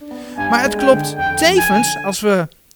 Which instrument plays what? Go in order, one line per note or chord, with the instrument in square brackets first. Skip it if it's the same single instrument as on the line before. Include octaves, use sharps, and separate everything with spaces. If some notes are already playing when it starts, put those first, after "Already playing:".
Already playing: [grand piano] D4
B3
[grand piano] G2 [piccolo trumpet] G#5
[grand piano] G#3
[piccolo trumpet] G5
[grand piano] D3
[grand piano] F2 [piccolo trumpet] G5
[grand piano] F3
[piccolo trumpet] G#5
[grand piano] D3